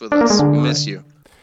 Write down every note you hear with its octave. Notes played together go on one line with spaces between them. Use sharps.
D4
A#3
G#3
D3